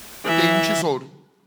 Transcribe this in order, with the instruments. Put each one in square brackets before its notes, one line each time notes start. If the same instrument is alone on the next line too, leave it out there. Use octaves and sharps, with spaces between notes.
[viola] E3 E5